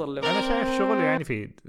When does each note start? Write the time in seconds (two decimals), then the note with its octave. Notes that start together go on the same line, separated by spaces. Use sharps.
0.22 C4 A#4 D5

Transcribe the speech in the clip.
أنا شايف شغله يعني في